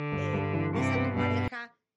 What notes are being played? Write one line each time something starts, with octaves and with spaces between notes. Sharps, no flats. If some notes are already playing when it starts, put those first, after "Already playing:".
Already playing: D3
G2
G2
E3
G2 C3
B3
G2 B2